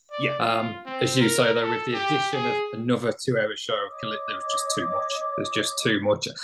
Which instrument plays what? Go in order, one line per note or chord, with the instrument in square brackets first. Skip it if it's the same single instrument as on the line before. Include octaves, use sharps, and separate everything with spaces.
[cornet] D5
F4
C4
A#4
A4
G4
G#4
[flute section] C#5 D#5 D6 D#6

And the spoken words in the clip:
Yeah. Um, as you say, though, with the addition of another two-hour show of Collision, there was just too much. There's just too much,